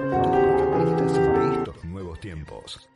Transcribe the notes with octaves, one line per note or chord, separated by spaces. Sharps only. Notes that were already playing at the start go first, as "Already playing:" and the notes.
Already playing: C#3 C5
F#4
E2
G4
E2
G#4
E3 G#4
G4
C#3
G4
E2
A4